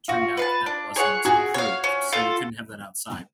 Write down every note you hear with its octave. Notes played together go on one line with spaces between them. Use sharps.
F4 F#4
B4 F5 A5
D4
G#4 C#5 F#5
F#4 G#4
C#5 F5
C#4
F4 A4